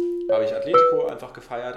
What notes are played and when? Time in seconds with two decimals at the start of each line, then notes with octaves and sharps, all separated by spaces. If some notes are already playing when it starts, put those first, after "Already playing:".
Already playing: F4
0.29 C#5
0.74 B4 E6